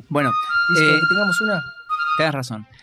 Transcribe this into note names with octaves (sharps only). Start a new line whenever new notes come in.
D#6
F6
D#6
F6
D#6